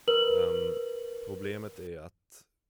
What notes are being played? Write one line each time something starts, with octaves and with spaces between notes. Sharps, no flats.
A#4 B4 F#7